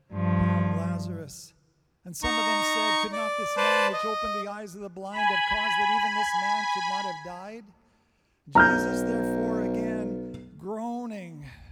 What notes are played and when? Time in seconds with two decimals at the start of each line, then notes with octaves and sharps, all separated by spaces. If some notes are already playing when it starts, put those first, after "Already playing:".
0.13 G2 F3
2.23 D#4 A#5 C#6
3.12 D5
3.57 B4 C5 D5 A5
3.93 D#5
5.10 G#5 B5
8.55 B1 A#5 F6 G6